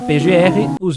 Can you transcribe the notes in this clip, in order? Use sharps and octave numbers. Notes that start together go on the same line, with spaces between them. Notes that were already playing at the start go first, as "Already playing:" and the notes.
Already playing: B3
E3
D#3
C#3 E4
D#4
D#3 C#4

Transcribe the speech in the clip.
PGR. Os